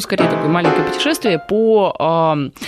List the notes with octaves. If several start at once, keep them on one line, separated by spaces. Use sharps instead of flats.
C3 E3 A3 C4 D#4
C4 D4 F4 F#4 G#4 A4
F5